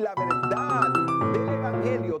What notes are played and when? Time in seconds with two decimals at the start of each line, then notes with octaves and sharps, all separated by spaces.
0.17 B2 B5
0.30 E6
0.43 B2 E6
0.57 D#6
0.69 C3 D#6
0.82 E6
0.95 E3 E6
1.08 D6
1.21 A2
1.48 A2
1.73 A#2